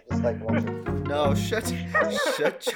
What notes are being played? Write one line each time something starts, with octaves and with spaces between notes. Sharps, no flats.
F#2 D3 F#3 A#3
G#2 D#3 F#3 A#3
F#4 A#4
G#1 F#2 D3 F#3 F4 G#4
F4
G#1 G#2 F3 G#3 F4
F#2 F3 B3
G#3 B4 D#5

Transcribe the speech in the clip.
just like an. No, shut, shut